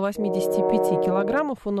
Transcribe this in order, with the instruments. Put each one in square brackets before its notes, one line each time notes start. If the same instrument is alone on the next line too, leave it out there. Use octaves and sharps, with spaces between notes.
[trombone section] D#3 F#3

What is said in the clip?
85 килограммов. Он